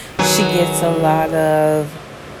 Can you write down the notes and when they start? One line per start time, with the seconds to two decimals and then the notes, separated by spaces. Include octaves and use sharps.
0.19 D#3 F#3 G#4 B4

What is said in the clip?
She gets a lot of